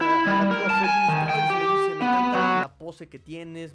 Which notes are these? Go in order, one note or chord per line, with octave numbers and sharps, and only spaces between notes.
E4
G3
A#4
A5
G#5
D#3
G5
G4
B3
F#3